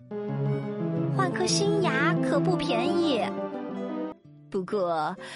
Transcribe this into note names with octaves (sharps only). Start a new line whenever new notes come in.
G#3
C#3
G#3
G#3
E3
C#3
C4
A3
E3
E3
A3
E3
C4
E3
D4
F4
G3
D4
D4
G3
B3
B3
D#4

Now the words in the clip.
换颗新牙可不便宜。不过，